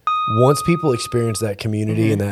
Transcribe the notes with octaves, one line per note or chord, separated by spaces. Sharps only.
D#6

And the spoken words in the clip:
once people experience that community and Mm-hmm.